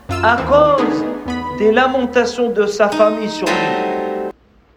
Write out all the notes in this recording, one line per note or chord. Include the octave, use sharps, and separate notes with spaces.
F#2 F4 E6
D#2 D#3 E3 C4
A3 B3 D4 D#4 G#4
E2 B3 B5
D#4
F#3 G3 A3 C4 D#5